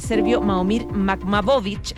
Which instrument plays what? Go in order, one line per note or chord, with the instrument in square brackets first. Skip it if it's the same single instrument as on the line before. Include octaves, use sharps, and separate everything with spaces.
[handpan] D4 F4 F#4